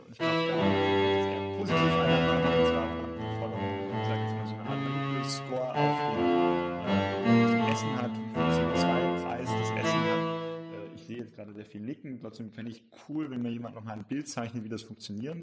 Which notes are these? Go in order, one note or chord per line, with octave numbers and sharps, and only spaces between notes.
E3 E4
G2 G3
E2 E3
E2 E3
E2 E3
A2
G2
A2
C#3
D3
F2 F3
G2 G3
A#2 A#3
A2 A3
E2 E3
F2 F3
A2 A3
E3 E4